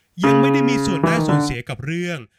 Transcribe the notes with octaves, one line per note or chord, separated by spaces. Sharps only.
C#3
E3
D#3
D3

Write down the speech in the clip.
ยังไม่ได้มีส่วนได้ส่วนเสียกับเรื่อง